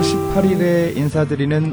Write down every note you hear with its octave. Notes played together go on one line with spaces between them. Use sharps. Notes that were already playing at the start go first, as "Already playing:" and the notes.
Already playing: E4 G4
G3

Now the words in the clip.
18일에 인사드리는